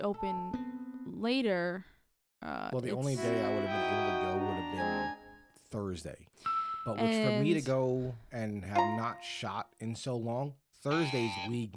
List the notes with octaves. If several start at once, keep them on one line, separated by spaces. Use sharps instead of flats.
A4
B3 C4
C4 E4 F#4
D#4 F#4 G5 D#6
D4 A#5
G#3 C4 G#5
E6
F4 A#5
G5 A5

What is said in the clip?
open later, uh, Well, the only day I would have been able to go would have been Thursday. But which for me to go and have not shot in so long, Thursday's league